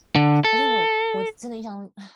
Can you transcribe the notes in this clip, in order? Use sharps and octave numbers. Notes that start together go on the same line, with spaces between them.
D3
A4